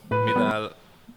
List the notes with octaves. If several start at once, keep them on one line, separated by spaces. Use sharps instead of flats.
A2 B4
B4
G3 B3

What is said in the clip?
mivel,